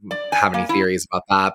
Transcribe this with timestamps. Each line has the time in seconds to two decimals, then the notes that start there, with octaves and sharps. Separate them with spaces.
0.11 D5
0.32 G#5
0.54 A#3
0.69 E4